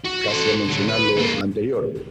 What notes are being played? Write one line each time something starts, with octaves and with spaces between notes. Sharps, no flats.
F#4
A4 C5
D2 F#3
B4
D3 A#3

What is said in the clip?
casi a mencionar lo anterior.